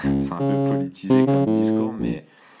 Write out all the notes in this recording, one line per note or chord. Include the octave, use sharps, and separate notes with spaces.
C#2
C#3
C3
C#3
A2
A#1